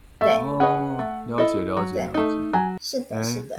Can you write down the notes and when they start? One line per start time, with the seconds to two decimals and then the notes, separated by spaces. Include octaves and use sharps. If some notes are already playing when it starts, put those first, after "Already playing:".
0.21 A3 E5
0.60 C#4 G#4 B4 D#5 F#5
0.99 A3
1.38 E4 A4 D#5
1.77 F#3
2.14 A3 D#4
2.53 F#3 G#5